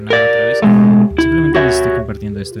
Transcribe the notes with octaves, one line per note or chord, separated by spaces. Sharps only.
A#4 D5
B2 G#3 A3
E4
F#4 C#5 E5